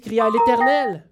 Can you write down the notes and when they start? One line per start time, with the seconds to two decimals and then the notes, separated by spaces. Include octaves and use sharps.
0.19 C6 D6 D#6
0.37 A#4 A#5
0.60 G5 D#6 A#6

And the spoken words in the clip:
cria à l'Éternel.